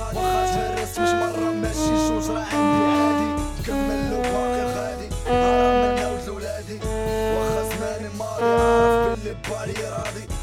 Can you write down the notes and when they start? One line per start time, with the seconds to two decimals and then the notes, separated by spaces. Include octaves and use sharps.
0.18 F#4
0.97 F4
1.36 E4
1.75 D#4
2.53 D4
3.70 C#4
4.09 B3
5.27 B3
6.83 A3
8.39 A#3